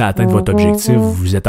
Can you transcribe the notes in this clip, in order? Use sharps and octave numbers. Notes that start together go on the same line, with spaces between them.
F#3
G#3
A3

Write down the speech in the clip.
à atteindre votre objectif, vous êtes